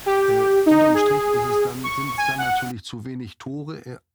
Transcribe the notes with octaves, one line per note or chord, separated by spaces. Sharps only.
G4
D#4
G#4
C#6
G#5
F#5